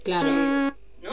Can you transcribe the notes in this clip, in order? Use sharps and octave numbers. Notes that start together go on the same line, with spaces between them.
C#4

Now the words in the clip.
Claro. Eh, ¿no?